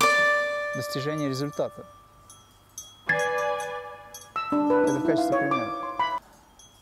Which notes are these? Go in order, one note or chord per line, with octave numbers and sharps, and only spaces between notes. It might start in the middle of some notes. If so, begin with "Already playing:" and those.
D5 D6
B4 D5 G#5 G#6 A6 C7
E6
D4
B4
D#4
E4
F5
C#5
D6
C6
B5